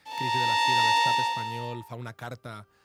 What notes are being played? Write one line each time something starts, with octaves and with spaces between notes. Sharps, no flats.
A5 A#5